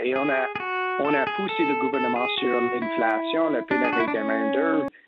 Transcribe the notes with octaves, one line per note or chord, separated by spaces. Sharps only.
G#4
G#4
F#4
A4
G#4
A4
A4
G#4
F#4
E4
D4
G#4
F#4
E4
D4
C#4